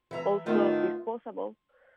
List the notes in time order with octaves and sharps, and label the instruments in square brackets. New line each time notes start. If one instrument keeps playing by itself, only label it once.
[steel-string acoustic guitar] E3 E5 A#5
[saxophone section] A2 D#3 [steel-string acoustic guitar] A3 B3 F4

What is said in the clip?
also disposable,